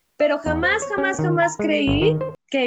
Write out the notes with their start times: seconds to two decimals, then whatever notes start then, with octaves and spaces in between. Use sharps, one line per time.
0.20 E5
0.46 E2
0.63 C5
0.82 C#5
0.98 C#4
1.19 D#3
1.42 A#5
1.60 G#3
1.87 G1
2.02 D#3
2.21 C5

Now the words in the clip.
pero jamás, jamás, jamás creí que